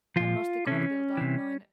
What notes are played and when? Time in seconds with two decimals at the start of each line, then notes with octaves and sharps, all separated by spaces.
0.16 A#2 F3 F4
0.67 C3 E3 C#4
1.17 C3 E3